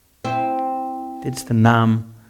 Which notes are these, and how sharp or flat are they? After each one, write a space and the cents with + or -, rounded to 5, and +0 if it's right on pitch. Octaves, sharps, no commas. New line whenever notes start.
C4 +0 E4 +0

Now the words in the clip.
Dit is de naam